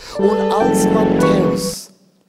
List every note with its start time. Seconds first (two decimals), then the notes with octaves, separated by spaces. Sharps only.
0.15 G3 G#4 A4 B4 D5
0.60 F#1 E3 F#3 G3 G5
1.19 B4 C#6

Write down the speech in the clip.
Und als Matthäus